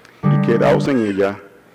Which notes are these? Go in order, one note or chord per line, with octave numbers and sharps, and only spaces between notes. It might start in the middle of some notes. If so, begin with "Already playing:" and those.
D3 G3 G#3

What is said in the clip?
y quedaos en ella.